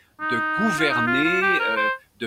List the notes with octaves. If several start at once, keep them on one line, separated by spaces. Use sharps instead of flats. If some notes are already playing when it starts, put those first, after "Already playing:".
D#4
F4
D#4
F4
F4
G4
A#4
C5